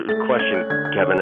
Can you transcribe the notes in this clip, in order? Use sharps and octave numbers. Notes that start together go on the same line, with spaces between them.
A3 A6
C#4 G#6
F#6
D3 G#6
G#6
C#4